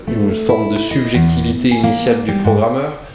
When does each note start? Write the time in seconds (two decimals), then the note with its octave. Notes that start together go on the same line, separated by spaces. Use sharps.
0.07 A3
0.49 E4
0.91 D#5
1.14 E2
1.71 G#5
1.84 A#3
2.28 G3
2.45 G#2